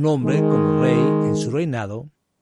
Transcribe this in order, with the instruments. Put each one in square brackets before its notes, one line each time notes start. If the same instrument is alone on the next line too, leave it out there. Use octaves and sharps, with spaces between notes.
[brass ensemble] D#3 G#3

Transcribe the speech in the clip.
nombre como rey en su reinado